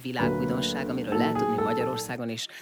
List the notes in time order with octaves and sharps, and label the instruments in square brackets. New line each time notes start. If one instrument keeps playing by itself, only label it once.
[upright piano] D2 D3 F#3 A#3 [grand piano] B4
[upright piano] A#2 F#3 A#3 D#4 [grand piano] A4
[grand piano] G#4
A4
A4